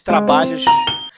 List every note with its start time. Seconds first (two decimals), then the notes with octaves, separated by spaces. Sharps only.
0.10 G#3
0.28 C4
0.67 A#5
0.87 G7